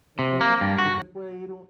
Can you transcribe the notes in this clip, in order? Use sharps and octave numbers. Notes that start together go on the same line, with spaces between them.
C3
A#3
G2
F#4